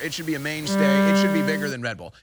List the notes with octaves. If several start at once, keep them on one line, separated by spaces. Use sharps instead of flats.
G3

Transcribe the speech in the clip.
It should be a mainstay. It should be bigger than Red Bull.